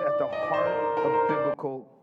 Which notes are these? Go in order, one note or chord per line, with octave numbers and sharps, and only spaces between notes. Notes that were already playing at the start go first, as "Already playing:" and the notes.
Already playing: D5
D#5
D5
C5
A#4
A#4
C5
D5